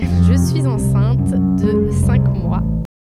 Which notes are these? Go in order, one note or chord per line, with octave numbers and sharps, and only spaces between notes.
F2
C3
C2
F#2
G#3
F1
C2
A1